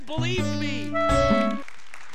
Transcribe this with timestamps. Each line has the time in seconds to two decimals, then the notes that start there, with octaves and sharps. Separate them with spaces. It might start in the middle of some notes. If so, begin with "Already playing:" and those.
0.18 B2
0.38 G#2 D4
0.94 E5
1.09 F#1 B1 C#4
1.30 G#3 A3 B3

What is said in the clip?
believed me.